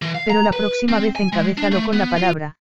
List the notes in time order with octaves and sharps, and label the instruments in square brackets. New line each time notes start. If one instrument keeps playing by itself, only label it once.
[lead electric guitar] E3
F5
A#5
B4
C4
G#5
G#3
D4
A3
B3
F4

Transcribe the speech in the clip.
pero la próxima vez encabézalo con la palabra,